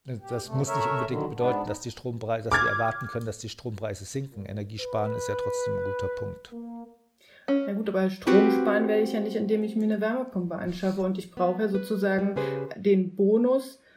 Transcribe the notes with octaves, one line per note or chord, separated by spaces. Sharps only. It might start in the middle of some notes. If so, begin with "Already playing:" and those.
G4
G2 C3 A3
A3 A#4 C#5 E5
F#2 D3 D#3
G#2 B3 D4
D#4
D6 F6 G#6
A#2
B4
A#3
C#4
C4 F#4 G4 B4
B3
B4
G3
C#3 G4 G#4 B4 C5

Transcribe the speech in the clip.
Das muss nicht unbedingt bedeuten, dass die Strompreise, dass wir erwarten können, dass die Strompreise sinken. Energiesparen ist ja trotzdem ein guter Punkt. Ja gut, aber Strom sparen werde ich ja nicht, indem ich mir eine Wärmepumpe anschaffe. Und ich brauche ja sozusagen den Bonus,